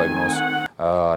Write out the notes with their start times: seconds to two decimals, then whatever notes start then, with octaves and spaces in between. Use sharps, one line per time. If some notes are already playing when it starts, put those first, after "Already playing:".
Already playing: D#3 A3 C4 G#5
0.35 F#5